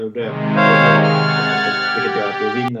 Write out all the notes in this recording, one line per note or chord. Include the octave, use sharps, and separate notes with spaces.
C3 D#3 G#3
C5 C#5 F5
F#5 F6 G#6 A6
G4